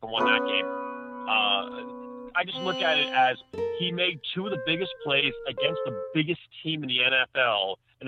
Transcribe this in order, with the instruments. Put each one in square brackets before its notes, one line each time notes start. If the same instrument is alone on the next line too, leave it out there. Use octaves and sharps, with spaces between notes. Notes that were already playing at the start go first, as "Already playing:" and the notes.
[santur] B3 C#4 B4 D#6
[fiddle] C4 F#6
[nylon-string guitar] A4 A#4
[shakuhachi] C5
A#4
[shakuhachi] A4 [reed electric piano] C5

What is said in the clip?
and won that game. Uh, I just look at it as he made two of the biggest plays against the biggest team in the NFL and